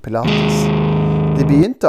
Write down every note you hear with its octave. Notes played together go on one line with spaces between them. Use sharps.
D#2 G#3